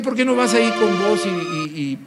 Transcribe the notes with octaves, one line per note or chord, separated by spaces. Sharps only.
F4 D5
D#6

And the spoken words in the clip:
¿Por qué no vas ahí con vos y, y,